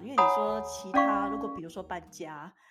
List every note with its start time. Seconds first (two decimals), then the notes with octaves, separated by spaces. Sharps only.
0.18 C#5 F#5 G#5 A#5 B5 D#6
0.94 C#4 D5 F5 C#6